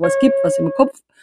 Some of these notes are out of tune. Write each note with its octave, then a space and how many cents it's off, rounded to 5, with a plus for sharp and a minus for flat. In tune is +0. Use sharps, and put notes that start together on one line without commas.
C#5 -25